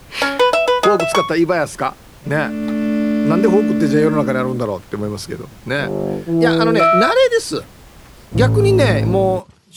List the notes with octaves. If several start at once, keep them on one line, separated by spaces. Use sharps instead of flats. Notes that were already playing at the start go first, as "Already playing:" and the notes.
C#4
B4
E5
B4
G#3
E5
C#6
A3 D4
G1
E3
E5 E6 D7
A1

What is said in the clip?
フォーク使ったらいいばやすか？ね。なんでフォークってじゃあ世の中にあるんだろうって思いますけど。ね。いやあのね慣れです。逆にねもう